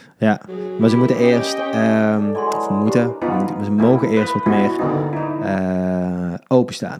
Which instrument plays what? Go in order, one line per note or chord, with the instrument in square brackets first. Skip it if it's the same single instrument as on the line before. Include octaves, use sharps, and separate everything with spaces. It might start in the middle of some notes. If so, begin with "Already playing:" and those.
[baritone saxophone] F#3 [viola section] G#4
[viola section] E4 G4 A#4
[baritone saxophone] C#4 [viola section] G4 D#5 G5
[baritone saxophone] C#4
[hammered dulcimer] A4 D5
[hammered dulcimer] E3 F#3 G#3 [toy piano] D5 A5 C6
[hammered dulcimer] D4 A#4 [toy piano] G4
[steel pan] B3 D#4 F4
A3 A#3 E4
B4
G3 G#3 B3 E4 F#4
D3 A#3 B3 D#4
D#4 E4